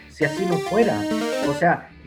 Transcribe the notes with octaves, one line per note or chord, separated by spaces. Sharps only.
D#4
F4
G4
F4
D#4
A3
A#3
C4
D4